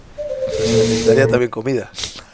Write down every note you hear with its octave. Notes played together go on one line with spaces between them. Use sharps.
D5
C5
C5
A4
A#2 A4
A4
A#2 A#4